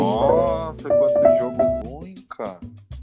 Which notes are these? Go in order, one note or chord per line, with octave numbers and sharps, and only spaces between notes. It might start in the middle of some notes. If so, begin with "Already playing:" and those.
Already playing: B2 A3
C#5
B4
C#5
D5
D5
E5
E5